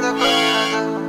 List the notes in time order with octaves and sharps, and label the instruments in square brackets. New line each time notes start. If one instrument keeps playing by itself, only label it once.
[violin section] F5 G5 C#6 F6 F#6 G#6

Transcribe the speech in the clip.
דקות בלעדיו